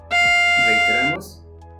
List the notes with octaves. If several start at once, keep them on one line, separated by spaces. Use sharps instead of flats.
F5